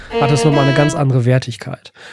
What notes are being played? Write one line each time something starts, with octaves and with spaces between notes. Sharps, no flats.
A#3
E4